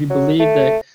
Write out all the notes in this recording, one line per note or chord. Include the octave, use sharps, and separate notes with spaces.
F#3
A3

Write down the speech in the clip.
you believe that